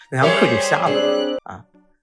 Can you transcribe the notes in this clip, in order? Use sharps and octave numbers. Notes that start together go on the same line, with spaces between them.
G3 G4 G#4 A#4 C5 C#5 E5
C4 D4 G#4 F#6